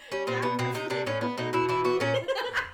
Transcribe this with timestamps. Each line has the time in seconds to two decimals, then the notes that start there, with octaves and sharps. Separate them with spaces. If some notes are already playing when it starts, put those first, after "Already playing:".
0.12 G3 C#4
0.27 A#2 C4
0.42 B2 B3
0.59 B2 C4
0.74 C3 D#4
0.90 C3 D4
1.06 A2 C#4
1.21 B3
1.38 B2 D#4
1.53 B2 E4
1.69 E3 E4
1.84 B3 F#4
2.00 A#2 C#4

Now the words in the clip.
Kat a fait les ronronnements.